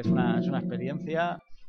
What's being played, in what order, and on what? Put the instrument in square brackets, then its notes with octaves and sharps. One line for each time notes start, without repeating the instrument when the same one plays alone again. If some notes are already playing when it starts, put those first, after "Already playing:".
[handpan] D#3 F3 F#3 A#3 E4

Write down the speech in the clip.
es una, es una experiencia,